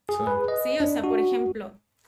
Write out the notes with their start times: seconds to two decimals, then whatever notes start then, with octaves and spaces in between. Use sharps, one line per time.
0.09 G#4
0.27 B4
0.48 D#5
0.80 D4
1.04 F#4